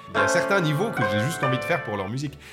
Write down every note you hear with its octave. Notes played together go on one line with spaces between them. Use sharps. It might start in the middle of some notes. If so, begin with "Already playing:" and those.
A3 C#4 C5
C5 F#5
D5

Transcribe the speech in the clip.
Il y a certains niveaux que j'ai juste envie de faire pour leur musique.